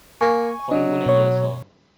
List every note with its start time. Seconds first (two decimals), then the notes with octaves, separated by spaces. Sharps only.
0.21 A#3 G#5 C#6
0.71 F#3 D4 D#5
1.06 B2 C#5